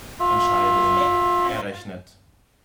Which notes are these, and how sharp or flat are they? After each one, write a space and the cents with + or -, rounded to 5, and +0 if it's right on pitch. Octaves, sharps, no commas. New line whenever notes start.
F4 +25 E5 +0